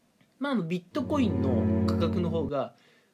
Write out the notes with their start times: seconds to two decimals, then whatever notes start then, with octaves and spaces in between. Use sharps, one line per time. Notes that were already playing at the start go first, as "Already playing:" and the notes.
0.96 F#2 A2